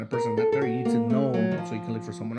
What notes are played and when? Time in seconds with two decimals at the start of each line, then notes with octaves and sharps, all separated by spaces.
0.13 A#4
0.37 A4
0.52 A4
0.61 F#4
0.85 A#3
1.10 A3
1.34 F#3
1.51 D#3
1.58 F3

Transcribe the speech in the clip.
the person's not there, you need to know so you can look for someone